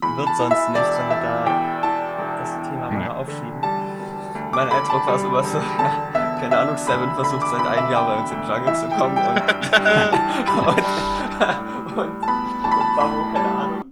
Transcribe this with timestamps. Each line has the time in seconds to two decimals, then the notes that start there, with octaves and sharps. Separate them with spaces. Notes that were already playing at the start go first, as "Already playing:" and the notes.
0.02 E2 B5
0.27 A5
0.39 E3
0.51 E5
0.74 E1 D5
1.10 E1 E5
1.46 E2 G5
1.83 E3 A5
2.18 E1
2.56 E1
2.91 D2
3.28 D3
3.63 G3 A5
4.00 E1
4.35 D2
4.53 D6
4.71 D3 B5
4.90 A5
5.08 G3
5.44 E1
5.79 D3 A5
6.15 B3 E5
6.51 D4 E5
6.87 D2 B5
7.23 D3 B5
7.42 D6
7.59 B3 B5
7.77 E5
7.95 D4 G5
8.31 D2
8.67 E3 E5
8.91 G5
9.03 G3
9.16 G5
9.40 G2
9.76 G2
10.12 E3 A5
10.47 G3 B5
10.84 G2
11.19 G2
11.56 A2
11.92 G3
12.23 A5
12.28 B3 B5
12.64 A1 A5
12.72 B5
12.81 A5
13.00 A2 B5
13.36 G3 A5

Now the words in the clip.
wird sonst nichts, wenn wir da das Thema mal Nee. aufschieben. Mein Eindruck war es immer so, ja, keine Ahnung, Seven versucht seit einem Jahr bei uns in den Jungle zu kommen und, und, und, und Babo, keine Ahnung,